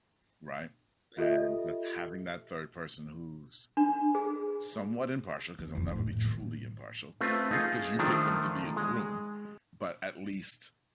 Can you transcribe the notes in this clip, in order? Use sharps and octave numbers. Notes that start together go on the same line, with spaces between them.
F4 G4 A4 D#5 E5
D4
G#4
E2
F1 F2
A2
A1
D#2
A3 C4 F4 B4
D#4 F4 G#4
D#3 F3 A3 D4
G#3